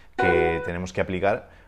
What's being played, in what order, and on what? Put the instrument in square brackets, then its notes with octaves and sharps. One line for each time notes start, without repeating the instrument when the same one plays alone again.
[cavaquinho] F#4 [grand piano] B4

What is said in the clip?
que tenemos que aplicar